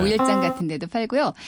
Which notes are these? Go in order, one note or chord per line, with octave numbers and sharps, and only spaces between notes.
C4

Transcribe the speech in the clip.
오일장 같은 데도 팔고요.